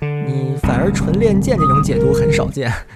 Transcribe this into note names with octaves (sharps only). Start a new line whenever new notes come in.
D3
D1 C2 D3
D#6
A#4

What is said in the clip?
你反而纯练剑这种解读很少见。